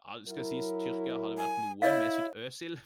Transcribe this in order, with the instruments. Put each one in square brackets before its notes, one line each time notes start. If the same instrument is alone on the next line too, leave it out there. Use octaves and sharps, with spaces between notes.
[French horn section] F#3 E4 A#4
[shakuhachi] G#5
[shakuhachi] E4 [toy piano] C#5 D#5 F5